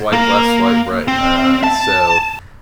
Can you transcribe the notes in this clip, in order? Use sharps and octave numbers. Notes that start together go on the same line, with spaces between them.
A#3
C4
A5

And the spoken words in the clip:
swipe left, swipe right. Uh, so